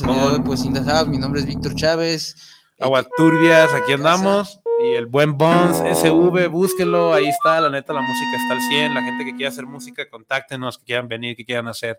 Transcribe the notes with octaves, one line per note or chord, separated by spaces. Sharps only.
D#1 E2 B3 C4
B4
A#4
E2 E3 B3 C#4
F#4
G#4
G4
F5
D6
E6
B3 A#5